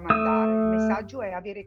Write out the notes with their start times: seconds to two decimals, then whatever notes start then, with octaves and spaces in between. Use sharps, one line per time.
0.10 A3 D#6 E6